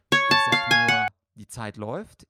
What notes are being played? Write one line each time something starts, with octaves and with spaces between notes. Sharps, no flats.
C#5
A5
F5
G#5
F#5